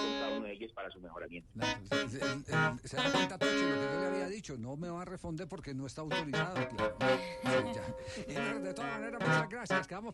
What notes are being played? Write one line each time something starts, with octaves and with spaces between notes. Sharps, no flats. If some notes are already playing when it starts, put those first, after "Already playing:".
Already playing: G#3 C#4
B3 D#4
G#3 C#4
G#3 C#4
D#3 G#3
B3
C#4
F#3 B3
G#3 C#4
F#3 B3
D#3 G#3
B2
G#2
B2
B2
C#3
C#3
F#3
B2 D#3
C#3 F#3